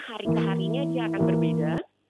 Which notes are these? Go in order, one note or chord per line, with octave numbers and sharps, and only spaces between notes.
E3 A#3 E4
E3 A#3 E4